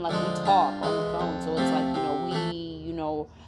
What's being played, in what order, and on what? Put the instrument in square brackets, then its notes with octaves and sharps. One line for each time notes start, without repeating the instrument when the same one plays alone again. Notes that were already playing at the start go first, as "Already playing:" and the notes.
[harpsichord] D3 F3 G#3
G2 F4
E3 G#3
F2
C3 F3 A3
C3
E3 A3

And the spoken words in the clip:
Like we talk on the phone, so it's like you know we you know